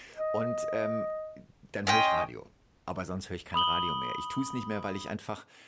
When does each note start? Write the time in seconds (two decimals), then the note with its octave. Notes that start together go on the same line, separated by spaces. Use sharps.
0.16 D#5
1.87 C#4 D#5 G5 C6
3.54 B5 D#6 F#7 G7